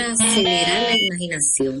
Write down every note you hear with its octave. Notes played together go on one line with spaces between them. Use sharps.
A3 A#4
G7
A4 F5
C#7 F#7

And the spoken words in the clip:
a acelerar la imaginación.